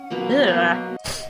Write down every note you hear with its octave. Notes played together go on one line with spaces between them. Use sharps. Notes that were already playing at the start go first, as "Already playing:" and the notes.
Already playing: C#4
B2 F#3 A#3 B3
B2 F#3 A#3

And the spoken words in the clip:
Ugh.